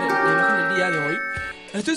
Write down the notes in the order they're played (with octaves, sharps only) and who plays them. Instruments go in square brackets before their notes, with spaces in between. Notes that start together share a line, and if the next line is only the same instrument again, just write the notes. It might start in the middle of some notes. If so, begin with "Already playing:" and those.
Already playing: [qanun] A#3 C#4 [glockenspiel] A#6
[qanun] G4 [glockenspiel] G6
[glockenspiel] E6
C#7
A6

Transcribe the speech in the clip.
de, la imagen del día de hoy. Estoy